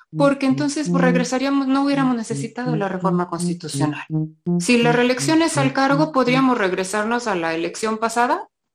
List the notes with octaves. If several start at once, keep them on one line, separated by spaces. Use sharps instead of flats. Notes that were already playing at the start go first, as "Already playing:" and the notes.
D#3
C#3
F3
D#3
C#3
D#3
F3
F3
C#3
D#3
F3
D#3
C#3
C#3
D#3
D#3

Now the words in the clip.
Porque entonces regresaríamos, no hubiéramos necesitado la reforma constitucional. Si la reelección es al cargo, podríamos regresarnos a la elección pasada,